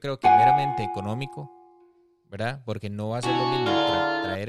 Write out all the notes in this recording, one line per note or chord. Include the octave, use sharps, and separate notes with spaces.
F4 G4 F#5 G#5
D4 E4 F#4 C#5 G#5
D3 E4 F4 G#4 A#5 F6